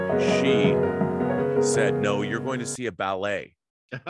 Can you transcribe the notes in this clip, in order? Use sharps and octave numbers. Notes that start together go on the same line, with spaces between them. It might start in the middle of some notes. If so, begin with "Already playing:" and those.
Already playing: F#2 A#4 C#5
C#3 G#3 B3 D#5
C#5
F#2 B4 D#5
C#3 G#3 B3
F#2 B4
C#3 G#3 B3 A#4
F#2
C#3 G#3 B3
C#5
C#3 B4
G#3 B3 A#4
C#3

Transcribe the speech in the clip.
she said, "No, you're going to see a ballet."